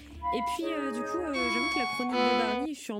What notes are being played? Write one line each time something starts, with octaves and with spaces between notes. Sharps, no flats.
F5 B5
D#4 G#4 C#5
E4 F4 C#6
F#5 G#5
B3 F4 E6